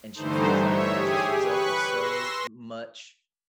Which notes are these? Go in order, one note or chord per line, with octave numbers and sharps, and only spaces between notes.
G2 D3 E3 A3 D#4 C5
C#5 E5
G4 G#4 G#5 D#6
B4 C#6 F#6
C6 E6 A#6